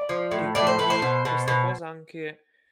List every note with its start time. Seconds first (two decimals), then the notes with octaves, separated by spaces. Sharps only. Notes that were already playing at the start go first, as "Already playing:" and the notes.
Already playing: D5
0.09 F3
0.32 A2
0.55 A2 D5
0.67 C5
0.79 A2 B4
0.90 C5
1.02 B2
1.25 B2
1.48 B2